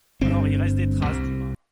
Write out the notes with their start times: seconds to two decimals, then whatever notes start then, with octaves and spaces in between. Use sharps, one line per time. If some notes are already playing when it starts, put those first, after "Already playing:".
0.21 G1 G2 C4
1.02 C2 C3